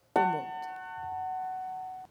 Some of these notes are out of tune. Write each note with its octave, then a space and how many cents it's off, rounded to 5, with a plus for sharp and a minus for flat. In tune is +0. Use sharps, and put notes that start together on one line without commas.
F#5 +15 A5 +40 C#6 -25